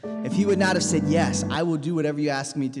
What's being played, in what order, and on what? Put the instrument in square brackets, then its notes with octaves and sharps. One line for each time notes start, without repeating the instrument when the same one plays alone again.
[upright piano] A3 D5
G2
D#3
G1
G1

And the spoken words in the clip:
if he would not have said, Yes, I will do whatever you ask me to